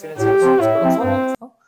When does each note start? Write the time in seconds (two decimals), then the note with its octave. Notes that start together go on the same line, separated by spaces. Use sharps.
0.18 A2 G4
0.39 F3 C4
0.60 A2 E4
0.80 F3 C4
1.02 G2 C4